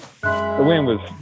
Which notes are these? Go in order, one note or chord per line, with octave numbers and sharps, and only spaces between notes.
F#2 G#3 E5 B5 C6 F#6